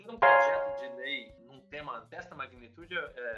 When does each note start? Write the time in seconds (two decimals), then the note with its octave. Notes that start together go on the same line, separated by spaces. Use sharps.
0.22 C#5 F5 G#5 A#5 C6